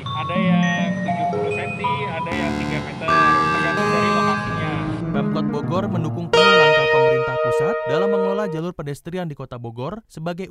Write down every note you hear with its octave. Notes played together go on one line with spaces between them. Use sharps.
C#6
F3
A#6
F#3
F5
G#4
D#7
B5
D2
D#2 D6 G6 G#6
G#3
G#1
D#3
D#3
A#1
E3
G#3
D3
A#3
B2
A2
A#2
A#4 D#5